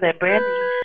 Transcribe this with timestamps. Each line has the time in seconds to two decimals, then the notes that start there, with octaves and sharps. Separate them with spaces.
0.22 G#6
0.28 B4 G6
0.61 G#6